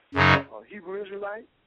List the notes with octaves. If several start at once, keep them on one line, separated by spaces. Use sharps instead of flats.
F#2 C#3 F#3 D#4